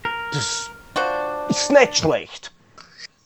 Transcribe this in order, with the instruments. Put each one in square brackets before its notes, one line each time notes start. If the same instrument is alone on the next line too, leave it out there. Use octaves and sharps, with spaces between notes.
[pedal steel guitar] A#4
[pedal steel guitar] D4 [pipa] F4 F#4 C5